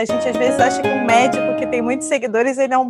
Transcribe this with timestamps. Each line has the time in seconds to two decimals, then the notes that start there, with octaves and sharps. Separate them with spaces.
0.09 F2 D#4 D#5
0.34 D#4 D#5
0.46 C#4
0.59 F#4 F#5
0.83 G#3 G#4 G#5
1.09 F4 F5
1.21 C#3
1.33 D#4 D#5
1.58 D#2